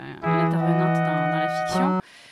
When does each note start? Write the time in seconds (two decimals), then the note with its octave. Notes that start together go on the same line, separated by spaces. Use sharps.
0.23 E3 E4 G#4
0.60 D#5 F#5
1.70 F#3